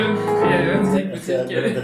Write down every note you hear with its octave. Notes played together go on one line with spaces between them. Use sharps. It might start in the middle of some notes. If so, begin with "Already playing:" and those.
Already playing: A2 E3 G#3 B3 A#4
G#4
D2 C#3 F3 G#3 A4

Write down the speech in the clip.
runt i Gå runt och antikbutiker.